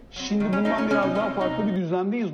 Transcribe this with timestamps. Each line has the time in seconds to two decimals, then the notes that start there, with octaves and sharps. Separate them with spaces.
0.16 F#3 C4
0.40 D#3
0.53 C#4
0.65 F#3 C4 D#4
0.78 C#4
0.90 C3 C#4
1.03 D#4
1.15 F3 C#4
1.18 G#3 C4
1.40 C3 D#4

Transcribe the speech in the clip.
Şimdi bundan biraz daha farklı bir düzlemdeyiz.